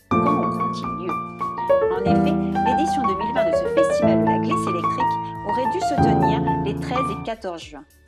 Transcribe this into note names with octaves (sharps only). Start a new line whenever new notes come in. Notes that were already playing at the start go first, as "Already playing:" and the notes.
A#2 F3 A3 D6
C#6
C#6
C#6
D6
D6
C#6
A#5
C#5
A4
A#4
E2 E3 G3 F5
G5
A5
G5
G5
C#6
A#5
E5
C#5
A#4
C#5
D5
A2 E3 A3 E5
A5
C#6
D6
C#6
A#5
A#5
A5
F5
E2 C#3 F3 A3 G5
A5
A5
D6